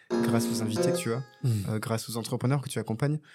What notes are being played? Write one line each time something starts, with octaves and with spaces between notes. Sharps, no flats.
A#1 F2 G#5
B2 F3
G#4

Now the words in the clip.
grâce aux invités que tu as, Mm. euh, grâce aux entrepreneurs que tu accompagnes.